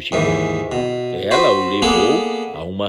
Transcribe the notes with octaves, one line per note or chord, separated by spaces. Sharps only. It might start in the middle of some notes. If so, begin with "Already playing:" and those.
D#2 G#2 E3
B2
F#4 B4 C5
A#3 B3 D4 G#4 A4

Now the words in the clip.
Gibran. Ela o levou a uma